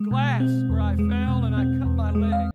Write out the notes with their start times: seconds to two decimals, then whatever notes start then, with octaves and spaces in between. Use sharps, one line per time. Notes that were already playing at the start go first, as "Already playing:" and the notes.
Already playing: G#3
0.11 B2
0.40 C4
0.69 E2
0.99 G#3
1.27 B2
1.57 C4
1.85 E2
2.15 G#3
2.32 F5